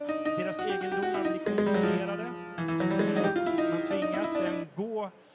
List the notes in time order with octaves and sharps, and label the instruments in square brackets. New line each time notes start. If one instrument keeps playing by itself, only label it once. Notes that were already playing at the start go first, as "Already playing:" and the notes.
Already playing: [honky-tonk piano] D4
D#4
D#4
F#4
G4
F#4
G4
F#4
E4
D#4
G#3
G#3
G3
F#3
F3
E3
E3
F#3
G3
G#3
D4
D#4
G4
F4
E4
D#4
D4
D#4
E4
E4
D4
D4